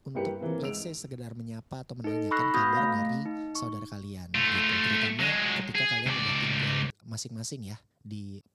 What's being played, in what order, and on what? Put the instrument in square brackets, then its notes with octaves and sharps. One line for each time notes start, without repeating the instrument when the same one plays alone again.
[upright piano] G2 A#3 E4 G4 B4 C#7
E3 A#3 C4
G#2 E6 D7 F7
[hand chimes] D#4 A4
B5 C#6 E6 F#6 A#6 C7
B3 F#4 B5 D#6 G6 A#6
A3 F5 A#6
D#4
C#6
[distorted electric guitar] A3 F4
F#3 G#3
G#4
C#2 D5